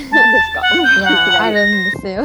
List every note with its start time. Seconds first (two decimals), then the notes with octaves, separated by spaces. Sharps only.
0.12 A5
0.62 F#5
0.84 G6
1.05 F#5
1.55 A#6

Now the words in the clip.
何ですか？いや、 あ。るんですよ。